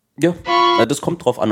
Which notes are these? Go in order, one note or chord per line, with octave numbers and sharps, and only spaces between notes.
F4 B5 C#6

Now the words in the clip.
Ja, das kommt drauf an.